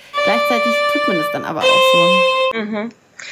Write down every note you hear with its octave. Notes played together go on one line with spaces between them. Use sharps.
D5
C5